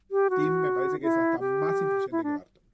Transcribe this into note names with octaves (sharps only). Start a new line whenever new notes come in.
G4
F#4
E4
G4
E4
D4